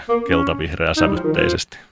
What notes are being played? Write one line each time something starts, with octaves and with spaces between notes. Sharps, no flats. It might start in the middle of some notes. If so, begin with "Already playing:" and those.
A#3
C#4
D#4
G3
F3
D#3
F3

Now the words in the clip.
keltavihreä sävytteisesti.